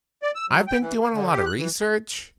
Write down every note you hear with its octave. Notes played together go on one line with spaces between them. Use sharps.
D5
E6
F#3
G5
E3
A#3
D3
G4
F#6
E3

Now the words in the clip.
I've been doing a lot of research.